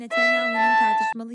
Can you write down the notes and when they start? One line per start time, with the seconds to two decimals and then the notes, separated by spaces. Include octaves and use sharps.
0.12 E5
0.55 A5